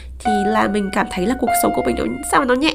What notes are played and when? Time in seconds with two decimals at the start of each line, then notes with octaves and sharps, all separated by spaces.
0.25 F#5
1.47 F5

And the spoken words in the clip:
thì là mình cảm thấy là cuộc sống của mình nó, sao mà nó nhẹ